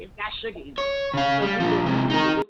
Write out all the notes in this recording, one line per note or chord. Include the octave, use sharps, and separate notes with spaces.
C#5
C#3 F5
G3
A#2 F3
C3 G#3
D#4 A#4